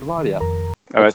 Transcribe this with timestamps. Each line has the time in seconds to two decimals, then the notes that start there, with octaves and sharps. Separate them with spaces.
0.18 D#3
0.40 F2 A#4 A#5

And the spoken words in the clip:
var ya evet.